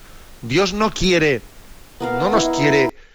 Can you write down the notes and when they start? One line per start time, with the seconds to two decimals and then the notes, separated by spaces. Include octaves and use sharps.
2.00 B3 A#4 F5
2.33 D#4 E4